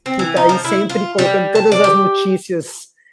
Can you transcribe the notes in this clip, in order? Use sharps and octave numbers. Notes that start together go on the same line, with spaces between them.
C4
E3
D#4
F3
E4
F4
G3
A5
D5
G4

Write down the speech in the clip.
Que está aí sempre colocando todas as notícias